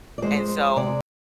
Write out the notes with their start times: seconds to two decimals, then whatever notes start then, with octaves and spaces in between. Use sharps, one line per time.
0.18 D5
0.22 F2 C3 G#3 C5
0.76 C3 G#3 D5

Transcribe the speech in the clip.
and so